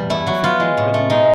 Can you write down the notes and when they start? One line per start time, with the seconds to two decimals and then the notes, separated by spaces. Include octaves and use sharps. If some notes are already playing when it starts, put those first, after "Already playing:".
Already playing: E2 G3 B3
0.10 A3 E4
0.27 F#3 F#4
0.44 B3 F4
0.60 G#3
0.77 A2
0.94 A3
1.10 G#3 D#4